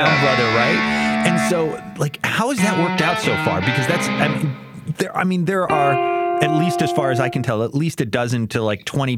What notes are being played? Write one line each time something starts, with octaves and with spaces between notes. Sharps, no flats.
A3 F#4
F#3
A4 E5
D#3
D4 G4
C2 G#3
F4 G4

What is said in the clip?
down, brother, right? And so, like, how has that worked out so far? Because that's, I mean, there, I mean, there are at least as far as I can tell, at least a dozen to like 20